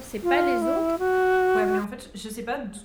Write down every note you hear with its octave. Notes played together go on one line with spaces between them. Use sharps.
F4
E4
F#4